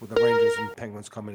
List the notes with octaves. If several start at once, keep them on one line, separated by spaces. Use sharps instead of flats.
A#4